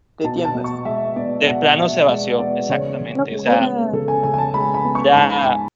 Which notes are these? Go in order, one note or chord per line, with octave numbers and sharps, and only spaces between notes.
B2 A5
A5
B2
C#6
G#3 E5
B3 D5
B2 F#5
B2 E5
G#3 D5
B3 D5
C#3 C#5
C#3
G#3
B3
C#3 A4
G#5
C#3 G#5
G#5
A5
G#3 B5
B5
B3
C#6
G#2 A5
B5
G#5